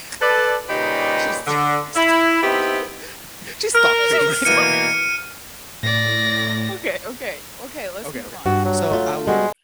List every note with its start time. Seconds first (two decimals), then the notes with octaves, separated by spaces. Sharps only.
0.22 A4 B4 D5
0.69 A#2 C#3 G3 D#4 G4 B4
1.46 D3
1.96 E4
2.43 B3 C4 D#4 E4 G4
3.75 A#4 F6
4.45 B2 E3 A#3 C#7 D#7
5.83 A2 D5 A#6
8.46 G2 F#4
8.65 F#3
8.91 A3 F4
9.27 G3 G#3 B3 F#4